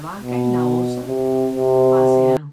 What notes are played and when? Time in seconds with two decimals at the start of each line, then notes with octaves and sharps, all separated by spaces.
0.19 B2
1.08 C3
1.53 C3